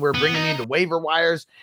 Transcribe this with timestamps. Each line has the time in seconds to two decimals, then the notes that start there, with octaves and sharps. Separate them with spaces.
0.14 B3
0.34 D#4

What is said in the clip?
We're bringing you the waiver wires